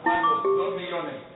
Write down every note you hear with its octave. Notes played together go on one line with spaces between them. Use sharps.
E4
D6
G4